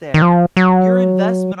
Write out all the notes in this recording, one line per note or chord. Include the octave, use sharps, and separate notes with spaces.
D#3
F3
F#3